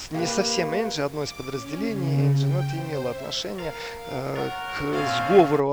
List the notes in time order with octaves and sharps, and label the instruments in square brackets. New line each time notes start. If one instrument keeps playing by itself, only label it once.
[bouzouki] A#3 G4 A#4 B4
[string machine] D6
C#4
C#3
G5
C5
E5
[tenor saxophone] A#4 [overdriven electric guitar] F5
[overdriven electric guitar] A#4 [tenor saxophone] C#5 [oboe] F#5
[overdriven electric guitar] D3 C#4 [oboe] C4 [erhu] F5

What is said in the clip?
не совсем Энджи, одно из подразделений Энджи, но это имело отношение э, к сговору